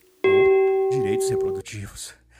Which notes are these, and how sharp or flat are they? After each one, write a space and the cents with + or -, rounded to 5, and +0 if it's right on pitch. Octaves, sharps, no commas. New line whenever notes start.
G4 -30